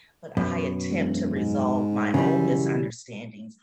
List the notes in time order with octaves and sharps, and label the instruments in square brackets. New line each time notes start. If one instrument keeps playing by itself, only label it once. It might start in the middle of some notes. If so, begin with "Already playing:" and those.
[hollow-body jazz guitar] F#2 B2
[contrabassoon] E1
G#2
[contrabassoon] F#2 [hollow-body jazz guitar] C#3 E3 G3